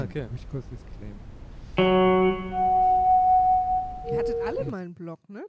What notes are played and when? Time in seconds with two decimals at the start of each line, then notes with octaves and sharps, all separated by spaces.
1.78 F#3
2.52 F#5
4.04 A#4